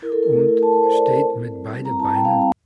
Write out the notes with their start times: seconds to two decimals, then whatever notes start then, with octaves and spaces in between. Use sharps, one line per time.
0.02 E4 A#4
0.12 A4
0.17 E4
0.23 A#4
0.33 A3
0.48 E4
0.63 E4 A5
0.73 A#4
0.79 A3 C5
0.93 E4 D5
1.08 E4
1.24 C4
1.40 C4
1.54 G3
1.69 C4
1.85 G3 A#5
1.99 E4 A5
2.15 G3 G5
2.25 F5
2.31 C4